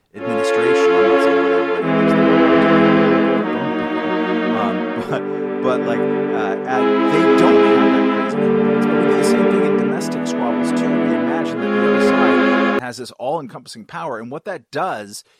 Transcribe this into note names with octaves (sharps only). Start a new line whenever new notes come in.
C#4 F4 A4 C#5
E3 G#3 C4
F#3 A#3 D#4
D3 G3 B3
G#3 C4 E4 G#4
D3 G3 A#3
E3 G#3 B3 D4
G#3 C4 F4 G#4 C#5